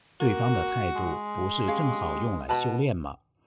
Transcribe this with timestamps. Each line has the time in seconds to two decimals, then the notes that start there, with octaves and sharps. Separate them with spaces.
0.20 A#3 F#4
0.95 G#3
1.68 C#4 G4 G#4 F5
2.49 B2 A5 B5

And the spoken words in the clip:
对方的态度不是正好用来修炼吗？